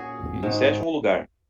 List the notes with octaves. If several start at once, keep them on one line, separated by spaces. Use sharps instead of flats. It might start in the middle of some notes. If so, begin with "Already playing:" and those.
Already playing: A#2 C#4 F#4 G#4
G#2 D#3 G#3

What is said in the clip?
Uhum. Sétimo lugar.